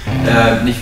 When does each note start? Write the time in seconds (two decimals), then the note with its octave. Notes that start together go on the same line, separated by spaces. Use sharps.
0.07 G#2
0.11 C3
0.16 E2